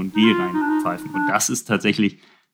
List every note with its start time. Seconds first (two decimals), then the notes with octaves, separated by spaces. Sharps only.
0.14 D#4
0.24 F4
0.54 D#4
0.61 D4
0.69 D#4
1.13 D4